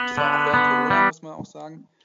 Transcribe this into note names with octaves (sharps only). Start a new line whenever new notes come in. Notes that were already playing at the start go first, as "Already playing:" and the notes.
Already playing: B3
D3
B3
G3